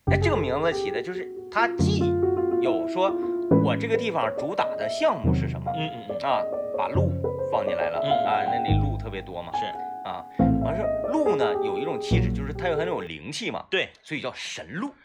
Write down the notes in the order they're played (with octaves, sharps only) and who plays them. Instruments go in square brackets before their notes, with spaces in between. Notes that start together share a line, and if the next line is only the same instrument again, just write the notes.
[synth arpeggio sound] G1 F#2 C#3 [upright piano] G4
[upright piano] G#4
A4
G4
F#4
F#4
F#4
F4
[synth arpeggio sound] F#2 D3 F#3 A3 [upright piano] F4
[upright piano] F4
F#4
F4
F4
E4
F4
F4
[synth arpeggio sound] A2 E3 G#3 C#4 [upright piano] B4
[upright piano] B4
C#5
D5
D#5
E5
[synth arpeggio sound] E2 C3 D#3 F#3
[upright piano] F5
D5
D#5
D5
C#5
[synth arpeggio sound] F#2 C#3 F3 [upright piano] C5
[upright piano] B4
C5
C#5
D5
D5
E5
F5
F#5
G5
[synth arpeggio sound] G#1 G#2 D#3
[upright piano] G#5
F#5
[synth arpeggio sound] A#1 A2 E3 A3 C4 [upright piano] F5
[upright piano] E5
D#5
D5
G#4
G#4
G4
[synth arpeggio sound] A#1 A#2 F#3
[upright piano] G4
A4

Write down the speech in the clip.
哎，这个名字起的就是它既有说我这个地方主打的项目是什么嗯嗯嗯。啊，把鹿放进来了啊，嗯嗯。嗯那里鹿特别多嘛。是。啊，完事鹿呢有一种气质，就是它有很有灵气嘛，对，所以叫神鹿。